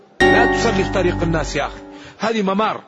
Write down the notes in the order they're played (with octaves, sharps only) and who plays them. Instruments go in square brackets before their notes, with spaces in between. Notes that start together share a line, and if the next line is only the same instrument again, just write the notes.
[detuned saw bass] G1 [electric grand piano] G3 C#4 D4 [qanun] F#4 F5 G5 [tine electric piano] A#6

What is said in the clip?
لا تصلي في طريق الناس يا أخي. هذه ممار.